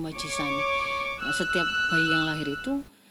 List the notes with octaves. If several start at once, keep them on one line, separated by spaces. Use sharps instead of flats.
C#5 C#6 D6
E6 F#6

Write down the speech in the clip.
majisani. Eh, Setiap bayi yang lahir itu